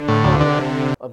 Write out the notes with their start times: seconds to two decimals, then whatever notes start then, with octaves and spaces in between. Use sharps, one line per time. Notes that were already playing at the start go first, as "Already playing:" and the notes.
Already playing: D3
0.08 A2
0.24 D2 C3
0.40 D3